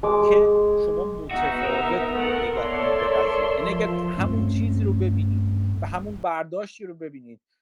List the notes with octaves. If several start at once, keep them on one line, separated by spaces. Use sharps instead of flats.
G#3 D6
B3 D#4 F#4 E5
A#4
A3 F#5
A4 C#5 D5 E5 C6
F3
G2 A3 C4 C#4